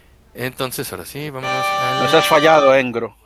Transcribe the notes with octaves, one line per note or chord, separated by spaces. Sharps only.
D5 G5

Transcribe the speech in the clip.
entonces ahora sí, vámonos al... Nos has fallado, Engro.